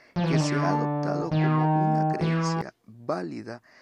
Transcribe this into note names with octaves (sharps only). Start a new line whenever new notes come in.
F3
E3
D#3
D3
D#3
E3